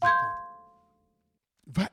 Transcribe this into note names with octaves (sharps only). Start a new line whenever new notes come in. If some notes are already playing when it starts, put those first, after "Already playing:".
F5 C6 G6 G#6